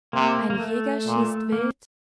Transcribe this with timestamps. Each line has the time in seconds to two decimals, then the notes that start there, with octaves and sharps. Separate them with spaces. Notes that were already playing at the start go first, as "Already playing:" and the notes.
0.13 C3 A#3
0.50 A#3
0.59 A3
1.06 A#2
1.52 A#3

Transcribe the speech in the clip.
Ein Jäger schießt wild,